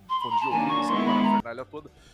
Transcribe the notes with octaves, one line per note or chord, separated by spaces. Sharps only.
C6
B5
A#5
A5
D#3 F#3 A#3 D4 G#5
C#6
D#3 G#3 B3 E4 C6
B5
A#5